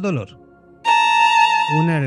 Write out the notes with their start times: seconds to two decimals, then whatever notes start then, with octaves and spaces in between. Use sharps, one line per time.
0.85 A5 A#5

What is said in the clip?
dolor. Una era